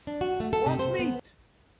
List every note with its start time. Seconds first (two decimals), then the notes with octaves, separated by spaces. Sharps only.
0.07 D4
0.21 F#4
0.40 A3
0.53 A4
0.66 C3
0.79 C5
0.99 B3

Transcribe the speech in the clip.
wants meat.